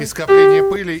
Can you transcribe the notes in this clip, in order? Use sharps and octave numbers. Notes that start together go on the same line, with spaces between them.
G4